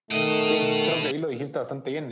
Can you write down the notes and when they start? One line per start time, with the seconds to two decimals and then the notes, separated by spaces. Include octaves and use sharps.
0.11 B2 D#3 A3 D#5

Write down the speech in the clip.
Sí, creo que ahí lo dijiste bastante bien.